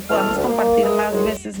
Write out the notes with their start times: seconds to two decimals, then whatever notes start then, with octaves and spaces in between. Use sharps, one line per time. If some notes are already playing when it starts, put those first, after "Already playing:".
0.10 B2 E3 C#4 A4 F6
0.35 D2
0.48 A#3
0.83 G#4 A#4 B4 D#5 E5
1.11 A2 D#3 F#3 G#3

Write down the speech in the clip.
podamos compartir más veces,